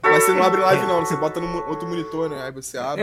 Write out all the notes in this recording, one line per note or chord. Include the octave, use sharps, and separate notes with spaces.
F#4 A4 C#5 B5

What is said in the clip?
Mas você não abre live, não. Você bota no outro monitor, né? Aí você abre.